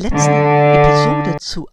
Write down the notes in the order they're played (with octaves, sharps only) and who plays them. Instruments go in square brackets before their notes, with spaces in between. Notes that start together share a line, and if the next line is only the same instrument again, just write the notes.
[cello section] D3